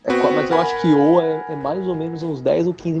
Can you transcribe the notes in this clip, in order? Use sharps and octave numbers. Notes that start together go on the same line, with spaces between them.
B3 C4 F#4 B4
A#4 F#5 G#5 B5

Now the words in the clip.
É mas eu acho que Oa é, é mais ou menos uns 10 ou 15